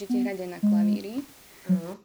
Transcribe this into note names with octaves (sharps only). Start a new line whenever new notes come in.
B3
G#3
F#3